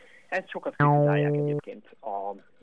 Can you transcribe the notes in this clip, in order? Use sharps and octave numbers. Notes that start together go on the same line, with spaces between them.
D3